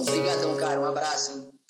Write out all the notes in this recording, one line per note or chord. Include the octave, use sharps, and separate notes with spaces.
C#3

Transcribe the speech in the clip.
Obrigadão, cara. Um abraço. Hein?